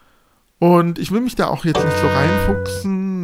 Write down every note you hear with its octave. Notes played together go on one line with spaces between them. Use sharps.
F#2 D3 F#3 D#4 G4 B4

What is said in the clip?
Und ich will mich da auch jetzt nicht so reinfuchsen.